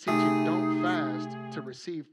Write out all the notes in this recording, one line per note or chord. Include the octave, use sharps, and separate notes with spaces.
C3 A3 D#4 G#4